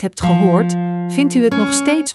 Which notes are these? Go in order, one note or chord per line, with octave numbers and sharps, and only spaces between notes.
F3
C#4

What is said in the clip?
hebt gehoord, vindt u het nog steeds